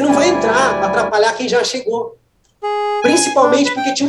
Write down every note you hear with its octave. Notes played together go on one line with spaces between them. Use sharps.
D2 G3 E4 D5 G#5
G#4
G#5
D4
B4
G5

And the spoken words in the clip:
não vai entrar para atrapalhar quem já chegou. Principalmente porque tinha